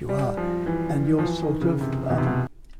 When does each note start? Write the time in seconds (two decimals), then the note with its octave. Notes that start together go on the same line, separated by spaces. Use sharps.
0.09 G3
0.37 F3
0.66 E3
1.19 F3
1.23 E3
1.43 D#3
1.61 C#3
1.81 C3
2.10 B2
2.18 C3
2.27 B2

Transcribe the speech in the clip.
you are. And you're sort of um,